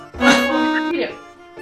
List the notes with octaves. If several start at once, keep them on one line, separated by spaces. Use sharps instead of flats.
B3 C#5
D#4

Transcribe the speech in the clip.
ela falou: minha filha,